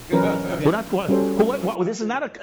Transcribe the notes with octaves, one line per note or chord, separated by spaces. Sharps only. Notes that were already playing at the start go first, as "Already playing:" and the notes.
E3 F#3 C#4 A#4 B4
G3 C#4 F#4 A4 C5